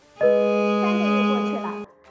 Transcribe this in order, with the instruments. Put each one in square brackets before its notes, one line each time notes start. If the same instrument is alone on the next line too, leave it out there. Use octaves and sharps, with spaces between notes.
[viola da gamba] G#3 G#4 [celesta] B4 D#5